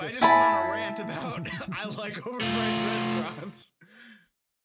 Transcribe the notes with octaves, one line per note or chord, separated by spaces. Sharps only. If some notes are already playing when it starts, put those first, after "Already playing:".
E4 G#5 A5 B5
A3 F4